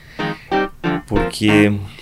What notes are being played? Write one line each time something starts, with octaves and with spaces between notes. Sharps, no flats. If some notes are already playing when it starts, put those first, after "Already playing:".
F2 D#3 G#3 D#4
G3 C4 D#4 G4
G2 D3 F3
A#2 F3 C4 F4 A#4
G2 D#3 A#3 D#4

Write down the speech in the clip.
porque